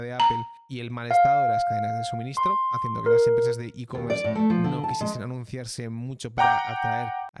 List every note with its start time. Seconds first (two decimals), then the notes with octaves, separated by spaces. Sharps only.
0.20 A#5
1.11 F5
2.37 C6
3.06 A#4
3.95 D#2
4.10 D5
4.24 A2
4.35 A3
4.50 F3
4.64 D3
4.83 A5
5.01 G#3
6.38 F#5 G5 A#5 D6 G6